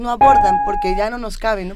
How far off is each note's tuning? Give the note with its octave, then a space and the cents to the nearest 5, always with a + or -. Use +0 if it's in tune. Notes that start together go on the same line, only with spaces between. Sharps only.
G#5 -15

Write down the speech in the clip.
no abordan porque ya no nos caben, ¿no?